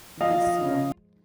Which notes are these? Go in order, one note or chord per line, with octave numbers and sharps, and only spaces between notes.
F3 D#5 F5
F3
C#3